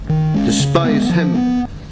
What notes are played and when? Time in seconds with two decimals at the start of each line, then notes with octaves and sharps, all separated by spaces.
0.09 D#3
0.34 G#3 C#4
0.60 C#3
0.84 G#3 B3
1.09 F3
1.34 B3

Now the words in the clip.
despise him